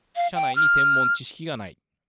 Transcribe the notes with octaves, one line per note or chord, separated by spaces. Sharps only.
F5
G5
F6